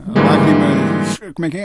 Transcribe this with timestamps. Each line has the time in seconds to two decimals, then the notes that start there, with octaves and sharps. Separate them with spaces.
0.15 G#2 D3 E3 G3 G#3 A#3